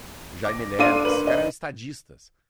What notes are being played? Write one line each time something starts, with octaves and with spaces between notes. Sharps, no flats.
D6 A#6
D4 A4 F5 C6 D6 D#7
A#3 B4 F#7
D#5